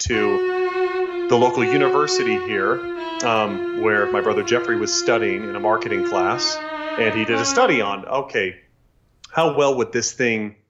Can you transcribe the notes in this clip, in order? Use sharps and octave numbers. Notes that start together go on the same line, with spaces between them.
F#4
F4
F#4
F#4
F4
E4
F4
F#4
F4
F4
F4
F4
D#4
C#4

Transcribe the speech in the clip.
to the local university here, um, where my brother Jeffrey was studying in a marketing class. And he did a study on okay, how well would this thing